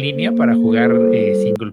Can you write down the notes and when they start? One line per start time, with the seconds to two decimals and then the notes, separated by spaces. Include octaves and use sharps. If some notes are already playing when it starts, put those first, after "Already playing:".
Already playing: A4 C5
0.14 A#3
0.35 A#3
0.58 A#3 A4
0.69 A#4
0.80 F4 A4 C5
1.01 G3
1.23 G3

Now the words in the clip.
línea para jugar eh, single